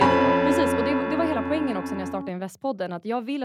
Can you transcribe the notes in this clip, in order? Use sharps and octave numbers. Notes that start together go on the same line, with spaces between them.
F2 C#4 B5